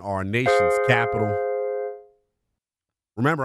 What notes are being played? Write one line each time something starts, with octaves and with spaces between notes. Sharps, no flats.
G#4 C5 F5